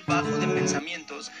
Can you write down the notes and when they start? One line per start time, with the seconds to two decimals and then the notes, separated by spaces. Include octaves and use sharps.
0.08 D3
0.25 A3
0.41 F#3
0.57 C#3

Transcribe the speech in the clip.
bajo de pensamientos,